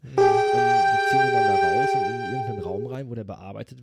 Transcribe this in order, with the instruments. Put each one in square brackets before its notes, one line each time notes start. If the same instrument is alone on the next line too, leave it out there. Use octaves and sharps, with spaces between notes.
[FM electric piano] G4 G#4 [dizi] G5